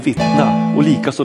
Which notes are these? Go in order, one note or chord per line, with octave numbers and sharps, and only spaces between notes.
E3 A3 D5 G#5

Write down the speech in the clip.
vittna och likaså